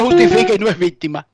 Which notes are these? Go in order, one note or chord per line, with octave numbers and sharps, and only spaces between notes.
D#3 F4
F#4